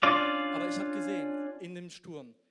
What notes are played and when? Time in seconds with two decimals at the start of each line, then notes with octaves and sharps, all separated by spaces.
0.03 C#4 D4 F4 D5 F5